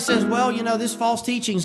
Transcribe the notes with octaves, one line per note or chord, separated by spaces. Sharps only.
B2 G#3 E4 F6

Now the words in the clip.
says, well, you know, this false teaching is